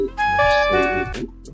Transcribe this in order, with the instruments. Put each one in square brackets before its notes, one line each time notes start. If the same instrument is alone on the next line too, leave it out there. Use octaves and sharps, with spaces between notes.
[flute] G#5
[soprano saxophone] D5
[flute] F#4